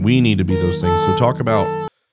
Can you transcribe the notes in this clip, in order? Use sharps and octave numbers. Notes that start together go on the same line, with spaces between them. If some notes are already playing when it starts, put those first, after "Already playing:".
Already playing: F#2 D#3 F#3 A#3
A#4
A4
A4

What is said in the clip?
We need to be those things. So talk about